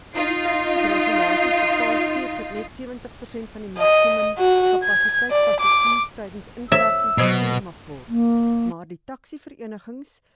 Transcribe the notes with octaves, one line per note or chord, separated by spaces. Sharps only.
D#4 F4 C7
D#5
F#4
G#6
D5
D6
C5 C#5 E5 E6
B2 F#3 C5 D#5
A#3